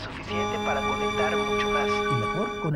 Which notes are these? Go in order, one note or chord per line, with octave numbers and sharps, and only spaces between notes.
G#3 D6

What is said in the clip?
suficiente para conectar mucho más y mejor con